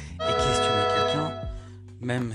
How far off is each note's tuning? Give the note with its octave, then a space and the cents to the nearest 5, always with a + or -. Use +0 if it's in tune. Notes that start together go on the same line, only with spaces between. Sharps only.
G#3 +30 B3 -10 E5 +0